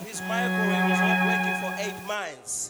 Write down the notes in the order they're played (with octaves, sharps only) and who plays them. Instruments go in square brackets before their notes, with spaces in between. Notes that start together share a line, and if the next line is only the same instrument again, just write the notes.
[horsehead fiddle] F#3 G#5